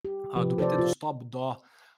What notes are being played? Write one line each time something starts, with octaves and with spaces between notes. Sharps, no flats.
G4
C3 F3 G4 B4
A4 C5 D5
D#4 F4